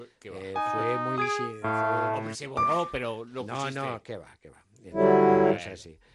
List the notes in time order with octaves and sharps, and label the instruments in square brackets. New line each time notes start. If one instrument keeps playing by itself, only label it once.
[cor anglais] D#4 [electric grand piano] G#5
[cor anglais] G#4 [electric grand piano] D#6 G#6 D7
[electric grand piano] A2 [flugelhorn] A3 [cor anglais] F5
[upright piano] D6
[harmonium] D3 F#3 G3 E4